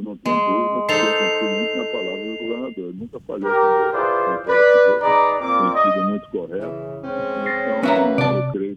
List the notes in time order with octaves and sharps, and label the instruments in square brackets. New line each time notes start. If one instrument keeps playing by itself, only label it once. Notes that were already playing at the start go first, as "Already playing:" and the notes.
[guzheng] G#3
[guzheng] D#4 A4 C5 [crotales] C7 F7
[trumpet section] G4 A#4
E4 F4 G#4 B4 C5 D5
B4 D5
D#4 G#4 B4 D5 A#5
A#3 C4 F4 D5 D6
D#5
[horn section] C#3 E3
G#3 C4 C#4
[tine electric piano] A6 A#6 C7
[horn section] F#3 A#3 B4 [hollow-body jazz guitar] C#4 E5 A#5
[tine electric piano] C3 [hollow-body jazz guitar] D5 A5